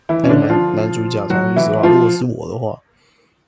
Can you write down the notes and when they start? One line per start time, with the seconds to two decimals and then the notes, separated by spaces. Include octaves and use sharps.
0.09 E3 E4
0.24 C#4
0.29 D3 D4
0.50 F3 F4
1.30 F#3 F#4
1.56 E3 E4
1.83 F3 F4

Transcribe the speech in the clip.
那个男男主角讲句实话，如果是我的话，